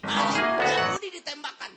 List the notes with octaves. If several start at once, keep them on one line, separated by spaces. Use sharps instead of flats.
G#1
G2 C#3
A#3 E4 F#4 G#4
D2 B3 F#4 B4 F#5 B5
A1 F#3 F#5